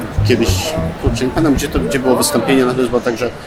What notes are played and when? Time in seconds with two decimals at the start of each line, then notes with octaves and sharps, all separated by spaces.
0.18 G#2
0.48 F#2
0.78 E2
1.06 A#2
1.36 C#3
1.56 D#3
1.76 E3